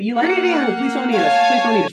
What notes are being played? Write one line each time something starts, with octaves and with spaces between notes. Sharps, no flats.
A#3 F#5
C#5 F5 G#5 A5